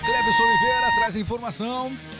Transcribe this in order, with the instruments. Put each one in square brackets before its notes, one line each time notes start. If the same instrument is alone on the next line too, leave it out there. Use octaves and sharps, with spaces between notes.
[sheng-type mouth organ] A#5